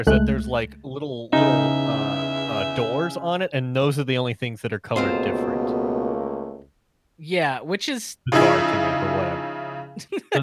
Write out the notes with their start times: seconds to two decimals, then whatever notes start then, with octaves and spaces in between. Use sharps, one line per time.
0.07 C#2 G#3 A3 F#6
1.33 E2 C#3 D#4 E5
4.96 C#2 B2 A3 A#3 C4 F4 C5
8.32 C#3 F3 D#4 E4 G#4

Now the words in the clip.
is that there's like little little uh uh doors on it and those are the only things that are colored different. Yeah, which is bizarre to me but whatever. So